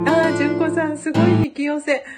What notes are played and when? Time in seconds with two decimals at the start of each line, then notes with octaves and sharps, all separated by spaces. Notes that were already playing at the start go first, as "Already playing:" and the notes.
Already playing: A2 F3
0.08 E4
0.23 D4
1.14 A2 E3 G3 C4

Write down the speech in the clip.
ああ、純子さん、すごい引き寄せ。